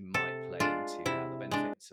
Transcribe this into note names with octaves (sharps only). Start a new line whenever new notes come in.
C3 A4
G#3 D4 F4
C3 E4
G#3 D4